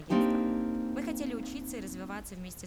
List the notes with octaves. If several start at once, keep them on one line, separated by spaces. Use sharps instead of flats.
A#3 C4 D4 D#4 G4